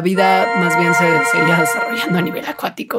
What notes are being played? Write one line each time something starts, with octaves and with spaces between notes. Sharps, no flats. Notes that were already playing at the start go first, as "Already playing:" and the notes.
A#4 F5 C6 F6